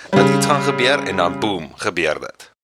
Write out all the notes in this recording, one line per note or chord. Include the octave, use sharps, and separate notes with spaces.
C#3 G3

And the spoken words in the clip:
dat iets gaan gebeur en dan boem, gebeur dit.